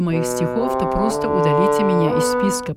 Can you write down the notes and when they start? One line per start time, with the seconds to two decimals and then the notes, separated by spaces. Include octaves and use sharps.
0.12 B2
0.60 C3
1.10 D3
2.10 B3